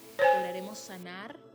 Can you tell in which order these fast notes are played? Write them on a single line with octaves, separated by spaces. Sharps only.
C#5 C5 G#5